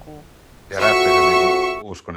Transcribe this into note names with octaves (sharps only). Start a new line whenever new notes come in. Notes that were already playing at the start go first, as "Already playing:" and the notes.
F2 F#4 E5 C#6